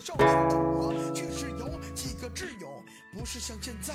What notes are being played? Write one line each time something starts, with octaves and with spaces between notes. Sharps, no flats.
C#3 E3